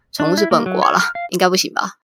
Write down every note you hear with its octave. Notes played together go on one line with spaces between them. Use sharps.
D4
E4
A#3
F#3
C#5
F6
F5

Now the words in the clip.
宠物是不能刮啦，应该不行吧？